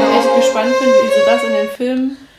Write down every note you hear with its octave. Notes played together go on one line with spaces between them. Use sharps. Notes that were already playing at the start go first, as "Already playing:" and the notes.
Already playing: A#3 C#4 G#4 C5
C5
C#5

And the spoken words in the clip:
noch echt gespannt bin, wie sie das in den Filmen